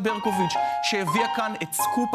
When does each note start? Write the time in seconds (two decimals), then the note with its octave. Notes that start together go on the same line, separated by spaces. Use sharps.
0.09 A#5 C#6
0.25 G5 A#5
0.33 G#5
0.40 G5 A#5
0.55 F5 G#5
1.07 C6
1.17 G5 A#5
1.79 G#5 C6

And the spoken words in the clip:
ברקוביץ', שהביאה כאן את סקופ